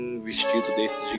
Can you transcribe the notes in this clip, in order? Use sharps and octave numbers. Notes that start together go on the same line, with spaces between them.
A4 C#5
D4 G#4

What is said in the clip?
um vestido desses de